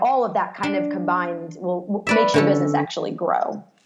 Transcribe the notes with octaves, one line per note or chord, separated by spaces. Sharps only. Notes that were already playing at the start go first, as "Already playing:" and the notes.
D4
B4 D5 E5
D3 C#4 A4